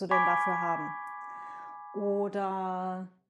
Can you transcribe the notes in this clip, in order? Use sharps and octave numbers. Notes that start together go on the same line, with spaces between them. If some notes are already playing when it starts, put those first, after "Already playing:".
G#5 B5 C#6 D6 G#6 B6